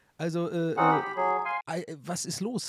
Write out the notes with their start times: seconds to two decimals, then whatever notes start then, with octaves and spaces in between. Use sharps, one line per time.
0.77 C4 C#4 D#4 F#5
0.91 G4 B5
1.16 F#3 G#4
1.45 F5 G#5 C6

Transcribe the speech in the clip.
also, äh, äh, was ist los?